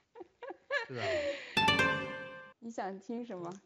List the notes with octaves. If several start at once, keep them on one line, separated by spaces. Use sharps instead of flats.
A5
D5
C5